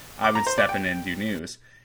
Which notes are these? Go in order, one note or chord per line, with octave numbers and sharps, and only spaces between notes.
D6
A#5
C5
D5
G5